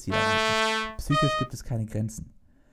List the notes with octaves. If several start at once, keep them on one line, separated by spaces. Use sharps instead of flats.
A3
D#5